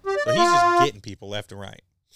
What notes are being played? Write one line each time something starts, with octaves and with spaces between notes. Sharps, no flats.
G4
D5
D#5
F4